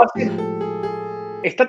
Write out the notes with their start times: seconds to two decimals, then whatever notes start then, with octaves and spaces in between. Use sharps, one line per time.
0.15 A2 F3 G#3 G4
0.38 A4
0.61 G#4
0.83 G#4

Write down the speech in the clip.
hace, está